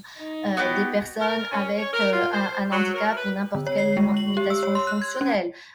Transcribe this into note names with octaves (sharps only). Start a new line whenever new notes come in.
D#4
B3 F#4 G4
A#4
C#4
C#5
A#4
F4
C5
F#3
A#4
B4
D3
C#5
C7
G#3
F#7
G4
E6
C#5
C6
F#6
G#6
C#4